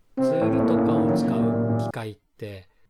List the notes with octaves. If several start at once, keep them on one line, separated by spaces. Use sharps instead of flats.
C3 C4
A2
A2
A#2 A#3
C#3
D#3
D#3
F#3
C3
A#2
A#2
A#2